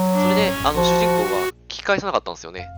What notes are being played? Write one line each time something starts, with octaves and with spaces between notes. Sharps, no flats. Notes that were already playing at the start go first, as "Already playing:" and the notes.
Already playing: F#3
D4
C#4
F3 F#4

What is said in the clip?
それであの主人公は聞き返さなかったんですよね。